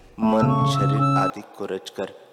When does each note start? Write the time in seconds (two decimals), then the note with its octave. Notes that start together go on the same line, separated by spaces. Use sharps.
0.22 A3 B5
0.39 C#3 E6
0.48 C#6
0.61 C#3
0.74 E6
0.80 C#3
0.96 C#6
0.99 C#4 E6